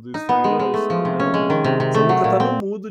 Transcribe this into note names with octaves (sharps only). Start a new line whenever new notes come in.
D#4
B3
G#3
G#3
A3
F3
C3
C#4
G#3
D#3
C3
C3
A3
F#3
A#2
C4